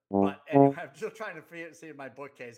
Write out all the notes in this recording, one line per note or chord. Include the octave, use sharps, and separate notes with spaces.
G2
C#3